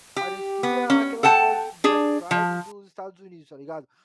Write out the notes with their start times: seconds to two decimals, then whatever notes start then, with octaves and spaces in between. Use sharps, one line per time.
0.16 G4
0.63 B3
0.90 C#4
1.23 A4 F#5 G5 A5
1.84 D4 G#4
2.31 F3